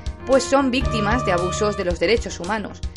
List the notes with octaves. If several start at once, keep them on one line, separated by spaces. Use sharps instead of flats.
F4
D2 D5 D#5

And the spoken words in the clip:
pues son víctimas de abusos de los derechos humanos,